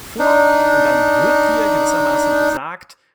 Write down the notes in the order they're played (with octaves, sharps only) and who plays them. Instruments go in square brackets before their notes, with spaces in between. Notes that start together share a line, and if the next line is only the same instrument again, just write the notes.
[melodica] D4 D#4